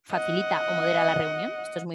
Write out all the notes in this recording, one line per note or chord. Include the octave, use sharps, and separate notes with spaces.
D#5 F#5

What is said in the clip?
facilita o modera la reunión, esto es muy